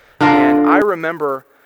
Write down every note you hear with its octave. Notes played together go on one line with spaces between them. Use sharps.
D3 D4 F4 A#4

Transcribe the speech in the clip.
And I remember,